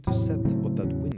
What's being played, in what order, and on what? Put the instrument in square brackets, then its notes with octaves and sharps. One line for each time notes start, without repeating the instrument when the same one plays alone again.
[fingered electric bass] E2 C3 F#3 [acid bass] A2
[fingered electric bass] C#3 F#3 A3 C4
E2 C#3 F#3 C#4